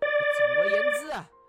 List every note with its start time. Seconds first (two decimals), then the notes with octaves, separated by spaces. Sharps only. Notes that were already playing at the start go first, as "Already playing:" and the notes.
0.02 D5